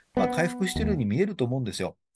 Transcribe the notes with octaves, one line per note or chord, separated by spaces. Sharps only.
B3
D#2